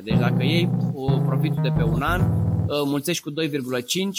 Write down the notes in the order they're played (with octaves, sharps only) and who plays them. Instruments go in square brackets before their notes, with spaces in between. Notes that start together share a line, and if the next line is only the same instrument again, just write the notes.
[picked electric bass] B2 D#3 F3 F#3
C#3 E3
D#3
G1 D3 E3
G1
F2 G#2 B2 E3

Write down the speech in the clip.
Deci dacă iei o profitul de pe un an, mulțești cu 2,5